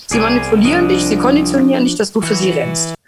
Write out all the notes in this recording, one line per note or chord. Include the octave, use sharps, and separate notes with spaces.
C2 G#4 D5 G#5
F3 D4 D#5
E3 F#4